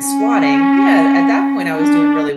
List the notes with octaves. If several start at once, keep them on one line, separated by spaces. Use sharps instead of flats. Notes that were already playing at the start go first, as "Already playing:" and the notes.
Already playing: C#4
D4